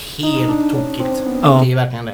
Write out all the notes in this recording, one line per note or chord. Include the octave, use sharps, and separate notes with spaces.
D#4
D4
C#4
C4
B3